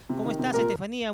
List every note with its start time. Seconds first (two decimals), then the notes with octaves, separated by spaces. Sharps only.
0.09 C3
0.24 D#3
0.39 C3
0.53 A#2 A#4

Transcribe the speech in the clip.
¿Cómo estás, Estefanía?